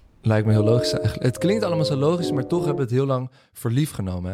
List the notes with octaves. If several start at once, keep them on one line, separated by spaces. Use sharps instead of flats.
D4 D#4 F4 A4 D#5
G#2 C5
G#2 B2 G#3 D4 F#4
A2 D3 D#3 F3